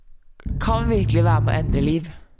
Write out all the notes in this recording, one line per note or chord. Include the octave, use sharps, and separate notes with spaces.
G1 C#3
C#2 A3
A1
A#2
F4
F#3 A#3